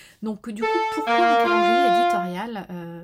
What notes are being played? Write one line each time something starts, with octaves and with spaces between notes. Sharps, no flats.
A4
A#3
F4